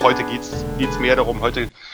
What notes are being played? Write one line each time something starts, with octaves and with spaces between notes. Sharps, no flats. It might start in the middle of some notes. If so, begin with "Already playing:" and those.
B3 D4 G#4
E1 A#2 D3
D4 G#4 B4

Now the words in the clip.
Heute geht es mehr darum, heute